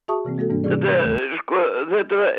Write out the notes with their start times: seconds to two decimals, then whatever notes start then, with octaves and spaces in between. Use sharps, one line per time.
0.08 F#4 G#4 E5 A5 C#6 D#6
0.25 C3 E3 A#3 C4
0.38 G#3 A#3 F#4 A4
0.50 G#2 E3 G3 A#3 D4
0.64 C3 E3 G3 C#4 G#4 D5
1.00 D2 D#3 A3 B5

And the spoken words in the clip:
þetta, sko, þetta